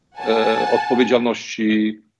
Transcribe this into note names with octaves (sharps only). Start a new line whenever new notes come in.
F#5 G#5 A5